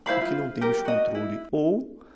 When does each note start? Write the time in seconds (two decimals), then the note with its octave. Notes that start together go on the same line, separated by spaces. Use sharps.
0.06 E4 C5 F5 B5
0.21 F4
0.61 G4 A#4
0.85 F#4 D#5
1.15 E4